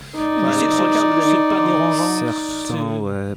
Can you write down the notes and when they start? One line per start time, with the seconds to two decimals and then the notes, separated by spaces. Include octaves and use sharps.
0.15 D#4 D5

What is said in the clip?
Enfin, Oui, c'est- trois c'est quarts des c'est animaux pas parlent. dérangeant. Certains, ouais.